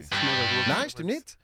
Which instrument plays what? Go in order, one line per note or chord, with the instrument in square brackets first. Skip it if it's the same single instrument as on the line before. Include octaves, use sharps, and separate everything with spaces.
[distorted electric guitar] G2 G3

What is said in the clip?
es ist mega gut. Nein, stimmt nicht.